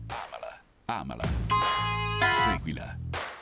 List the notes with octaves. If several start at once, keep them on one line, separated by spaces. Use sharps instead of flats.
G#4 C6
F4 E5 F#5 B5